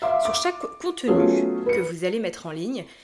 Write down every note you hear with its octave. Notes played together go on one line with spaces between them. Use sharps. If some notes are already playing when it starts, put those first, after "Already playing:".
E5 F5 C6 D6
D6
F#3 A3 B3 C#4 F4 G#4
B4 C#7